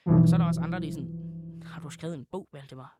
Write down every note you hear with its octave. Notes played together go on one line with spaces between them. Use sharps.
B1 G2 E3 F3